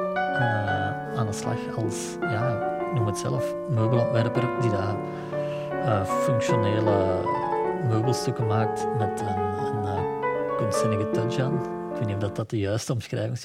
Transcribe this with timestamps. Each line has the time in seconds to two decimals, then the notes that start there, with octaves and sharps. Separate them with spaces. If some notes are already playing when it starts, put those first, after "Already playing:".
Already playing: F#3 D5 D6
0.16 F#5 F#6
0.28 C#4
0.35 F#6
0.41 G#5 G#6
0.67 D3 F#5 F#6
1.06 A3
1.44 B3
1.84 F3
2.22 F3 F5 F6
2.41 D5 D6
2.61 D4 F#4 F#5
2.80 F4 F5
2.99 F3 F4 F5
3.38 D4 D5
3.77 A2 C#5
3.96 D5
4.15 B3 D5
4.35 F4 F5
4.55 F#3
4.93 D3
5.32 D3 D5
5.71 C#4 F#4 F#5
6.09 B3 C#5 C#6
6.48 F3 B4 B5
6.86 F3 A4 A5
7.26 D4 B5
7.35 A5
7.43 G#5
7.52 A4 A5
7.64 F#3 F#4 F#5
7.94 F#5
8.03 D4 G#4 G#5
8.42 A2 A4 A5
8.54 F#5
8.61 G#4 G#5
8.80 A3 G#4 G#5
9.00 F#4 F#5
9.19 G#3 G#5
9.28 F#5
9.37 G#4 G#5
9.58 C#3 G#4 G#5
9.76 F#5
9.87 G#5
9.97 C#3 A4 A5
10.22 B4 B5
10.35 D4
10.48 C#5 C#6
10.74 A3 D5 D6
11.13 F3
11.52 F3
11.91 D4